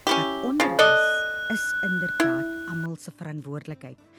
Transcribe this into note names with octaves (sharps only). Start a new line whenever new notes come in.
C#4 E4 G4
C#3 F3
A4 D5 D#5 F#6
E4